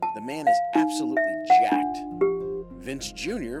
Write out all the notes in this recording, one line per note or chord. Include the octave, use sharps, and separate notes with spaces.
A5
F5
D#4
E5
F#5
D4
G4